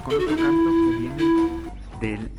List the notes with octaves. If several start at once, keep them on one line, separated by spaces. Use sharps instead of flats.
A4
F#4
D#4
E4
E4